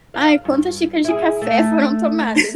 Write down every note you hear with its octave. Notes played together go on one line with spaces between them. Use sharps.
F5
G2
E4 G#4
A3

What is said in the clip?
Ai, quantas xícaras de café foram tomadas?